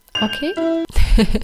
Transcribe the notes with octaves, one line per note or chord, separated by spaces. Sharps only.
G6 F7
E4